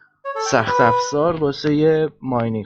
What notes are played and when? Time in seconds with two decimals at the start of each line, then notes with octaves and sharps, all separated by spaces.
0.25 C#5
0.35 A4
0.46 G5
0.56 G4
0.67 B4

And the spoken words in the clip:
سخت افزار واسه یه mining.